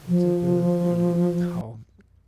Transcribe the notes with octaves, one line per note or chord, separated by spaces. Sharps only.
F3